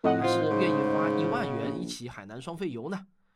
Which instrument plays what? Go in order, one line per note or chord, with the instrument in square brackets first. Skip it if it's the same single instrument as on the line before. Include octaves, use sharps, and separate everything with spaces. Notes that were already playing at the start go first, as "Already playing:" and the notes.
[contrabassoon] F2 [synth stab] A2 D#5 F#5
[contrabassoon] F1 [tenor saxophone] F4 [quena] C5
[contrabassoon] G#2 [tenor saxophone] C#3
[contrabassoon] A#1